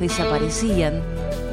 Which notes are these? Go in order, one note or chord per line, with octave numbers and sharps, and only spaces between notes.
A3